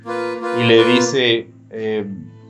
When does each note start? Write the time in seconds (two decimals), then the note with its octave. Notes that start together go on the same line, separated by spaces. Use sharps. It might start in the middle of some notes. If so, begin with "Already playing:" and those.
0.05 A#3 F4 B4
0.40 A#3 F4 B4
0.76 A#3 F4 B4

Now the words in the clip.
y le dice, eh,